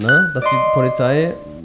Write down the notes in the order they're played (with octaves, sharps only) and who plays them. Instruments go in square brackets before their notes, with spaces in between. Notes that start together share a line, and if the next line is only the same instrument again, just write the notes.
[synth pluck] F#6
[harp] D5 D#5 C6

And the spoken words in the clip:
Ne? Dass die Polizei